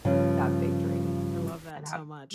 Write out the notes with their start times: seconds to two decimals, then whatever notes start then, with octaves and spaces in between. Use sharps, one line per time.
0.05 G2 C#3 F3